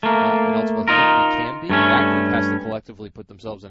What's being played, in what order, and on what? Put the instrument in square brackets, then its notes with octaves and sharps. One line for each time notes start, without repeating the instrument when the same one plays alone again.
[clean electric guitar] A3 A#3
D#4 F4 A#4
G2 A3 C#4